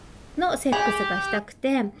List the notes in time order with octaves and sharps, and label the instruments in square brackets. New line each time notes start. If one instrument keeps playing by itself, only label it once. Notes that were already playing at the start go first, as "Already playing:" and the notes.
[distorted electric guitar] G4 [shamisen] G#4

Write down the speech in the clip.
のセックスがしたくて